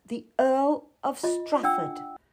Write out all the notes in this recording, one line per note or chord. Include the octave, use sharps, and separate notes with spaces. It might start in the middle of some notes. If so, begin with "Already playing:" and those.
F4 D#5
D4 F#5 G5 E6